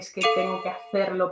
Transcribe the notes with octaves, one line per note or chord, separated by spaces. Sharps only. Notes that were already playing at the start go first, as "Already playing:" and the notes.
A4 F5 D6 C#7 D#7 F7